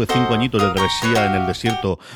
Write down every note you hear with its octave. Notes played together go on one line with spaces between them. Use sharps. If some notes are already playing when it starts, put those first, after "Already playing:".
F#4 A4 C5 D#5
A#4 F5 D#6
G5 A#5 C#6
A4 B4 C#5 D#5
F#4 G4 E5 F5
F#4 G4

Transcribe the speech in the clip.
que cinco añitos de travesía en el desierto